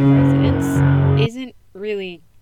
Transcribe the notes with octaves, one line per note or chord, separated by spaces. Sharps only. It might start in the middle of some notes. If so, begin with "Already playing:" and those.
Already playing: C#3 C#4
F#2
F#2
C#3